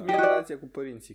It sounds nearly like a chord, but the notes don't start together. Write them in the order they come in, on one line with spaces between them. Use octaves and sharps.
G4 D#5 F#4 D5